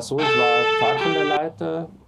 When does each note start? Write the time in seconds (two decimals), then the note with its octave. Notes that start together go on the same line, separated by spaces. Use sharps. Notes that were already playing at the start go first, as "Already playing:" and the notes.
0.19 A4
0.98 G4